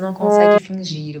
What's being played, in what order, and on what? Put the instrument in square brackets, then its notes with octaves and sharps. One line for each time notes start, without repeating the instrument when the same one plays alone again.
[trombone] G#3 [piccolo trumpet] G#4